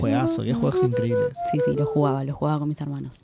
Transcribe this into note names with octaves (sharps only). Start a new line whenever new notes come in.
C#4
E4
A#3
F#4
B4
B4
F5
B4
A4
G4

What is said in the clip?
juegazo, qué juegos increíbles. Sí, sí, lo jugaba, lo jugaba con mis hermanos.